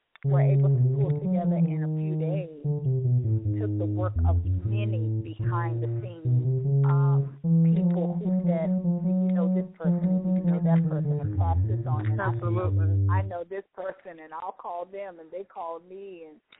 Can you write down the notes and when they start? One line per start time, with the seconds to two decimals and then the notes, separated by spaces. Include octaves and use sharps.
0.24 C#3
0.74 B2
0.84 C3
0.94 C#3
1.04 D3
1.24 F#3
1.44 F3
1.57 E3
1.64 D#3
2.64 D3
2.85 C3
3.04 B2
3.24 A2
3.45 G#2
4.15 E2
4.24 F2
4.44 F#2
4.64 A2
5.39 A2
5.44 A#2
6.25 B2
6.44 C3
6.64 C#3
7.44 E3
7.75 F#3
7.84 F3
8.25 F#3
8.44 F3
8.64 F#3
8.84 F3
9.04 F#3
9.84 F3
10.04 F#3
10.24 F#3
10.44 F3
10.64 E3
10.84 D#3
11.04 D3
11.24 G#2
11.35 F#2
11.45 F2
11.54 F#2
11.64 A2
11.74 A#2
11.84 B2
11.94 G#2
12.04 A2
12.25 A#2
12.45 A2
12.64 G2